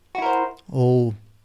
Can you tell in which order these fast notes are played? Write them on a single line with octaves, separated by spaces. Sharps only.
F#4 E4 A#4 C5